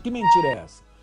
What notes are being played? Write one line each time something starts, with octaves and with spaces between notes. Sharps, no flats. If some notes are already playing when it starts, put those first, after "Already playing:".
A#5